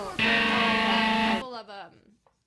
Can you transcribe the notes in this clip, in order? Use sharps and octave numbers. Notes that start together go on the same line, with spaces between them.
A3 A#4